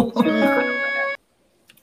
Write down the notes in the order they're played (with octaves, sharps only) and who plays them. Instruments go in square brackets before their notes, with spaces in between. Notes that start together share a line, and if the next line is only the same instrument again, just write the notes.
[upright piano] D#4 [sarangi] C#5
[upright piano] C#4
B3